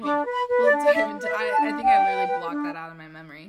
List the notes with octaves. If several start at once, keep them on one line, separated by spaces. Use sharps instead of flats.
D4 D6
B4
B5
B4
D5
D4
D5
D4 E5
B4
E5
B4
A5
D4
D4 G5
B4
B4
D4